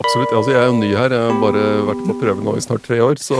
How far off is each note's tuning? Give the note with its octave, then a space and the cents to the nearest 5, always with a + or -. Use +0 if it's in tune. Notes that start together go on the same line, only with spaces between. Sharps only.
A#4 +0 D5 +0 B5 +0
B3 +0 G4 +10 B5 +0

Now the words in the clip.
Absolutt. Altså, jeg er jo ny her, jeg har bare vært på prøve nå i snart tre år, så,